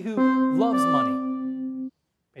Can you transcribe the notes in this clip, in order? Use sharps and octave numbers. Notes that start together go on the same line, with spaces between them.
C4 C5
D5